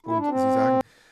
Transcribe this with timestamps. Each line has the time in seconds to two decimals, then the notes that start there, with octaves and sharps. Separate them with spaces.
0.06 E4
0.18 D4
0.29 C4